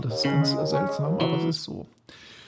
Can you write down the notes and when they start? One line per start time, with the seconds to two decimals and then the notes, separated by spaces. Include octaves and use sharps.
0.09 D#2
0.25 C#3 C#4
0.41 G#3
0.57 D#2
0.73 C#4
0.88 G#3
1.04 D#2
1.20 E3 F#3